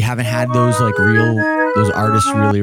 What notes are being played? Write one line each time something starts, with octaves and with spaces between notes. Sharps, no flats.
D#4 D#5
D#4 C#6
B4 D#6
G#4 F#6
D#4 G#6
D#4 G#6
B4 G#6
F#6
E6
G#4
F#6
C#4 E6
C#4
G#5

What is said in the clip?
haven't had those like real those artists really